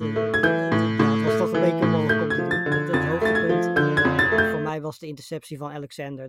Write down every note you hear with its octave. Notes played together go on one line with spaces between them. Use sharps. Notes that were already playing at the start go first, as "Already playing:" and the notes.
Already playing: A2
A3
G#6
E3 G6
A2
A2
A3
E3
A2
A3 G6
G#6
F3
A6
D3
G#6
F2 A6
A3 A6
G#6
F3
D3 G6
G#6
F2
A6
A3
G6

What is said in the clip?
eh, het, het- ja, het was toch een beetje onmogelijk om te doen. Het, het hoogtepunt eh, voor mij was de interceptie van Alexander.